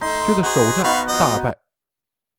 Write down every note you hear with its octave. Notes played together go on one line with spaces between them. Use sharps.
A3 D#4 C6
F#4 G#4 C5
B3 D#4 F#4 F5 B5 C#6
F3 D#5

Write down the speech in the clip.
却在首战大败，